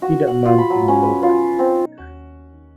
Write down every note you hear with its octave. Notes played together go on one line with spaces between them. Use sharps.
F#4
F#5
F4
B5
F#3
C#4
B4
F4
C4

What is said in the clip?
tidak mampu mengubah hidup kita.